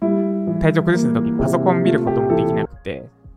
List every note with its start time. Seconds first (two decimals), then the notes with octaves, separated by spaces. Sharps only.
0.02 G3 E4
0.47 E3
0.93 A#3
1.39 C3
1.84 A3 F4
2.07 G4
2.30 E3 A4